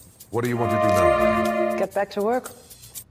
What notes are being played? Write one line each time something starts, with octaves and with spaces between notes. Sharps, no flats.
A3 F4 D5 D#5